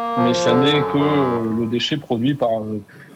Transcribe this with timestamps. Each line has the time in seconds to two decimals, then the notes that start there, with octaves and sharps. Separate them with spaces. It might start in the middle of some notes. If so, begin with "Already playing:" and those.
Already playing: A#3
0.17 F3
0.45 D3
0.71 F#2
0.98 F#2